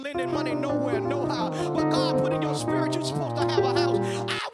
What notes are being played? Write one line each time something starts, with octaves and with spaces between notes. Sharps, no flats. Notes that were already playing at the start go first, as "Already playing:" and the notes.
C3 F4
D#4
D4
A#2 D4
G4
F4
C3 D#4
F3 C4
D#3
F4
D3
D3 D#4
C4
C4
D#3 D#4
D3
A#2
C3 D#4
C3
C3
D3
A#2
F4
G4
F4
G3